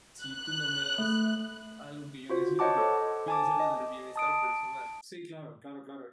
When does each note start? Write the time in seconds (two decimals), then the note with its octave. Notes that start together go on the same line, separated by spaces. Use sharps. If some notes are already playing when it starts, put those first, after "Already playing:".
0.24 F#6
0.98 A3
2.30 F4 F#4 C5
2.59 C5 C#5 D#5 F#5 A5 D6
2.78 A4 C5
3.28 G#5 A5 D6
3.60 D#5
4.16 A5 D#6 D7